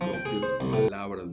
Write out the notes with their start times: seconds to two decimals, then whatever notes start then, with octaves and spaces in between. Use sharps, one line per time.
0.01 F3
0.13 G5
0.25 G#4
0.43 C5
0.60 C2
0.73 A2